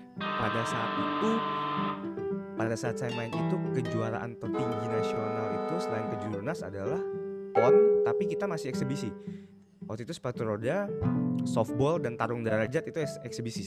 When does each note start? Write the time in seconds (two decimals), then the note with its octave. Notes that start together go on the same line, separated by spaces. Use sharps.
0.21 D3 D#4
3.09 A5 A#5
3.33 E3
3.85 D#5
4.54 G#3 B3 A4
4.90 A4
7.55 G#4 B4 G5
11.01 A2 C3 F3 B3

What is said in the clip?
Pada saat itu pada saat saya main itu kejuaraan tertinggi nasional itu selain kejurnas adalah pon tapi kita masih eksibisi waktu itu sepatu roda softball dan tarung derajat itu eks- eksibisi.